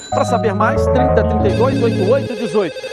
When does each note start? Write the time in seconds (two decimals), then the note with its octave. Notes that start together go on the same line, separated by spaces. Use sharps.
0.12 G#2 D#5 F#5
0.28 F#3 D#5 F#5
0.45 G#2
0.60 A3 C#5 E5
0.76 E2 A4 C#5
0.86 A4 C#5
0.93 D#3
0.98 D#5 F#5
1.08 E2 C5 D#5
1.24 A3
1.40 A2 C#4 E4
1.57 F#3
1.72 A2 C#4
1.88 A3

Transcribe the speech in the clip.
Para saber mais, 30 32 88 18.